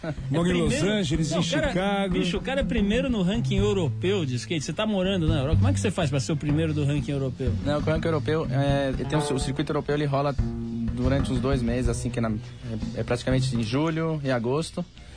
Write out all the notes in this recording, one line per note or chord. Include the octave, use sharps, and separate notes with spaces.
C3
D3
D#3
E3
F#3
F3
F#3
F3
F#3
F3
D#3
C3
A2
G2
A2
G2
G2
F#2
F2
F#2
G2
G#2
A2
C3
C#3
D3
C#3
D3
D3
D3
A#2
E2
F2
G#2
G#2
A#2
A2
B2
B2
C3
D3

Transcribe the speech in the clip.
é Mora em Los Angeles, em o cara- Chicago. Bicho, o cara é primeiro no ranking europeu de skate. Você tá morando na Europa. Como é que você faz pra ser o primeiro do ranking europeu? Não, o ranking europeu, é, tem um, o circuito europeu ele rola durante uns dois meses, assim, que na- é, é praticamente em julho e agosto.